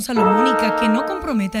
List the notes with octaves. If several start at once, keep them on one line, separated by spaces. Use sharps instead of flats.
A#3 D#4 A4